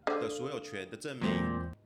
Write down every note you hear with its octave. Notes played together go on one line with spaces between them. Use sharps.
D3 C5 D5 F5 D#6
E2 A#2 F#3 G#3 A3 C4 G6